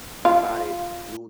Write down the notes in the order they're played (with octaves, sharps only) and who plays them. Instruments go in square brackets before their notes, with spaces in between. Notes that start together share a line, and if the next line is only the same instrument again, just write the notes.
[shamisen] F4